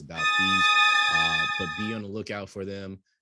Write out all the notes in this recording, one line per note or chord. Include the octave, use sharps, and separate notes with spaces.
G#5 D#6 A6